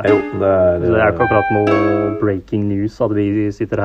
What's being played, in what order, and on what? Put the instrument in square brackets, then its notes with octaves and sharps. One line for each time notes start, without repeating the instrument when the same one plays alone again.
[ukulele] D4 G#4
[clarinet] G5
[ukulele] E4 C#5 [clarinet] G#4